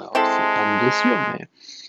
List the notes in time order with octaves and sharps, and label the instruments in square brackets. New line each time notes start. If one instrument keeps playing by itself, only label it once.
[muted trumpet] G#3 [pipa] C4 E4 A4